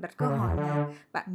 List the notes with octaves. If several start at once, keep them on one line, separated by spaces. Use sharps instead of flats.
D3
C#3
A#2
E2
D3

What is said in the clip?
đặt câu hỏi là bạn